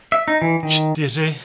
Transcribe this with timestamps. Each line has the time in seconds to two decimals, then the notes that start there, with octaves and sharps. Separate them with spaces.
0.12 E5
0.28 D#4
0.42 E3
0.63 D#3